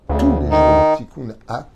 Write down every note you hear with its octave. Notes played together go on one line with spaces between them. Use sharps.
D2 C#3
D#3 D#4